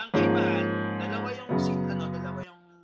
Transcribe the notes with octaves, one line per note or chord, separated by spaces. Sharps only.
G#2 F3 A#3 C#4
F#2 C#3 F#3 B3